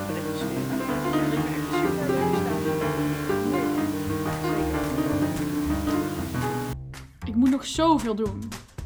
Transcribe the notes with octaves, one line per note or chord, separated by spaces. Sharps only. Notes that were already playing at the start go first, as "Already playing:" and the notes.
Already playing: G2 D4
D#3
D#3
C2
C3
C2
C4
D2 B3
D3 F4
D#4
D3
D#2
D3
D3 F4
F2 G4
C3
G4
F2 G#4
G2 G4
D#3
D#3
D2
D3
D3
G2 G4
D3
F4
D3
G2 D#4
D#3
D#3
D#2 D#4
D#3 F4
D#4
D#3
D2 D4
C3
D#4
D2 D4
F2 D#4
D3
D3
G2 D#4
D3 D#4
F4
D3
C2
B2
G#4
B2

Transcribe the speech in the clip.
een berichtje sturen. Ja, dat lijkt me echt een super leuke stageplek, dus eh, mooie kans. Ja, zeker. Ik moet nog zoveel doen.